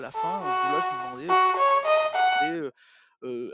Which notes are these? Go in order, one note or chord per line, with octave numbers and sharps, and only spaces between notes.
A4
F#4
F#4
C#5
D#5
F#5